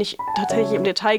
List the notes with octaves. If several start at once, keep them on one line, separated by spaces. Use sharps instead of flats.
B5
A5
G#5
F#5
C#3 F#3 C#5 E5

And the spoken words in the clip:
ich tatsächlich im Detail